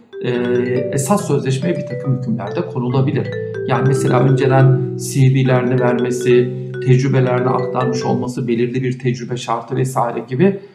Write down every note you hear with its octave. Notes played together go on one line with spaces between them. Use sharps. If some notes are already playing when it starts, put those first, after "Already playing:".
G4
A2 F#3 F#4
F#4
G4
B4
D5
C3 E3 G3
D5
D5
B4
B2 F#3
A4
A2 E3 G3
B4
A4
G4
B2 G3 G4
G4
E4
F#4
G4
F#4
F#4
E4
B2 F#3 F#4
C3 G3 F#4
F#4
G4
A4
G4
F#4
F#4
C3 G3
F#4
B2 F#3 F#4
F#4
G4
B4
B4
A4
A2 G3 G4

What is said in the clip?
e, esas sözleşmeye bir takım hükümlerde konulabilir. Yani mesela önceden CV'lerini vermesi, tecrübelerini aktarmış olması, belirli bir tecrübe şartı vesaire gibi